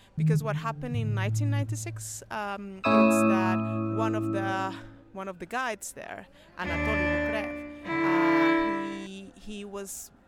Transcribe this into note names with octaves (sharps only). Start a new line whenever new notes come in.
D#3
D3
A2
A2 C#4 E4 C#5 D#6 E6
D#2 D4
D3 E4